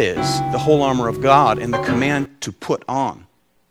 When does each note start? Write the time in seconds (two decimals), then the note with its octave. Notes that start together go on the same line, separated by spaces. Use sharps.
0.16 C#2 D3 F#3 B3 D#4 E4 G5
0.76 F#4
1.73 C#5 G5 C6
1.88 A#1 A#2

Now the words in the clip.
is the whole armor of God and the command to put on